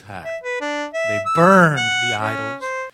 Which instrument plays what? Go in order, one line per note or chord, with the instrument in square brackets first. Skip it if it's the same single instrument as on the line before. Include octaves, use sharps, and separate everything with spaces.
[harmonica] E5
B4
D4
E5
E6
F#5
C#4
C5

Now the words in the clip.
had. They burned the idols,